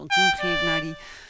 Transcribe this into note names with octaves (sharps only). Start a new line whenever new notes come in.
G5
D5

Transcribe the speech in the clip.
Want toen ging ik naar die.